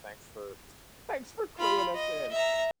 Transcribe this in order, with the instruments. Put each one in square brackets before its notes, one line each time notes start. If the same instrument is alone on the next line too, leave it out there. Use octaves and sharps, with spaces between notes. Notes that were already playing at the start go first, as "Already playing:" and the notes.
[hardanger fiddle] F4 B5
D#5
E5 A#5